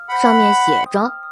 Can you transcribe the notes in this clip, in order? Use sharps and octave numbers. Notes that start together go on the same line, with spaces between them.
F#5 B5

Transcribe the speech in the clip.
上面写着